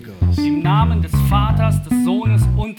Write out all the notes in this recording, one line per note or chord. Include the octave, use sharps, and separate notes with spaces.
F2
D4
D3
E2
C#2
C2
G1
B3
A2
B1